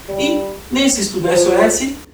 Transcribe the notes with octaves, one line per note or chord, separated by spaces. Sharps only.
G3
E3
F3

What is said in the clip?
E nesse estudo SOS